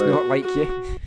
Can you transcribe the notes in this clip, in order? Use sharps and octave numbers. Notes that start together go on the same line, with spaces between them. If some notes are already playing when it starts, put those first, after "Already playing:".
Already playing: F#4
F#4